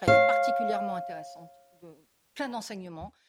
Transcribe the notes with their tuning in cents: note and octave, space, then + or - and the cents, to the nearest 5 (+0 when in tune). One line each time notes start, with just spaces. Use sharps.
C#5 -25 F5 +0